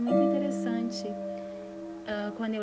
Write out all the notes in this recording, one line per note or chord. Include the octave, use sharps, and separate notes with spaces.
G3 E4 D5 F5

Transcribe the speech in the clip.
muito interessante uh, quando eu